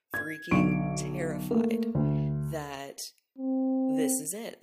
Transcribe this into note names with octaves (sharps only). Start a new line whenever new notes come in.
G#6
B1 D3 C#6 D7
A3 A#3
D2
C4